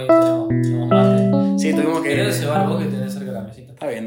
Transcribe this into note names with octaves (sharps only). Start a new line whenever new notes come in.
E4 E5
B2
G3 E5
C#4
E4
B2
G3 G5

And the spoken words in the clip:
y tenemos, tenemos mate. Sí, tuvimos que. ¿Querés cebar vos que tenés cerca la mesita? Está bien,